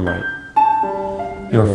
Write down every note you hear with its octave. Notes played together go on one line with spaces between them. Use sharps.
G6
A5
G3
F5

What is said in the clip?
might. Your